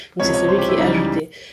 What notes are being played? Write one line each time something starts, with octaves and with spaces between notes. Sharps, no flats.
C#2 C3 F3 C#5
C#5
C5
G4
E4
C#2 C#3 E3 G3 D#4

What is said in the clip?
Donc c'est celui qui ajoutait.